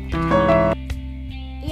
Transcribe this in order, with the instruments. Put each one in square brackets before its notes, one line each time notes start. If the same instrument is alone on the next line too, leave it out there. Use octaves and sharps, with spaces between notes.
[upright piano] E3
G#2 C#5
E3 E5